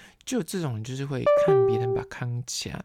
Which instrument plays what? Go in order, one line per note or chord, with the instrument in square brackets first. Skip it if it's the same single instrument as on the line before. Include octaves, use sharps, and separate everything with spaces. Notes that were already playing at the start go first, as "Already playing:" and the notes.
[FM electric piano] D5
D5
G4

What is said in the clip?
就这种就是会看别人把康卡。